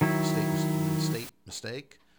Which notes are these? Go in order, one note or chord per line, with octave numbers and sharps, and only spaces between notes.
D#3 F#3 E4